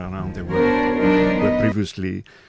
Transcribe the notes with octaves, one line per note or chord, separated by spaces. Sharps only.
D#2 F3
B3 D4 F#4 A#4 C5 C#5
F#3 D4 D#4 A#4 C5
B3 B4 D#5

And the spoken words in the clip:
around the world okay where previously